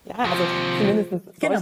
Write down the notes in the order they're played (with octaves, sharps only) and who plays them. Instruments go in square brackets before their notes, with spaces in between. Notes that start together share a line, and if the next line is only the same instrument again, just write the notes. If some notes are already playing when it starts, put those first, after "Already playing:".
[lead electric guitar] D#2 C3 [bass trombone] F3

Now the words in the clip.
Ja, also zumindest sollte genau.